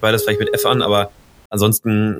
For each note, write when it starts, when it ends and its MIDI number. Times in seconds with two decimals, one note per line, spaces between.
0.15 1.01 68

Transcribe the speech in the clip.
beides vielleicht mit F an, aber ansonsten